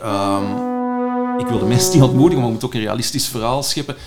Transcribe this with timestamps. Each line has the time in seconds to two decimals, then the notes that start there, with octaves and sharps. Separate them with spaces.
0.09 D4
0.38 B3
1.55 F#3
2.14 F#3